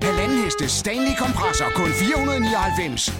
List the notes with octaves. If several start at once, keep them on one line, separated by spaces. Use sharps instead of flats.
G#4
E5
A4
A5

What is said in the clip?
Halvanden heste Stanley kompresser kun 499.